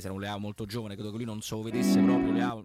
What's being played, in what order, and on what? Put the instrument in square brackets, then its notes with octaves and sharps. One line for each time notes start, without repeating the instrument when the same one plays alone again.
[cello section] G3 B3 C#4 E4 F#4